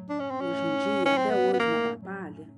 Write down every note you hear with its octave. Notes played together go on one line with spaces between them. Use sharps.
D4
C#4
C4
C#4
C#4
C4
B3
B3
A#3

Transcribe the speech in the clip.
hoje em dia, até hoje me atrapalha,